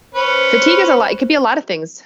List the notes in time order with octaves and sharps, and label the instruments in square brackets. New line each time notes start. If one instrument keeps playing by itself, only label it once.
[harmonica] C#4 B4 [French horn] C5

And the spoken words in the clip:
Fatigue is a lot. It could be a lot of things.